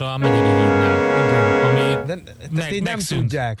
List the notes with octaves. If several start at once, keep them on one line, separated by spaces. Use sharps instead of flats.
C#3 G#3 A#3 B3 C#4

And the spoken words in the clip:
a Megyeri hídnál. Igen. Ami De, meg, nem tudják.